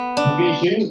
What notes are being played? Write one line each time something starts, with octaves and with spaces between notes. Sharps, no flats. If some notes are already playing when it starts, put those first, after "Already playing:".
Already playing: B3
D4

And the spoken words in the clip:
wo gehe ich hin?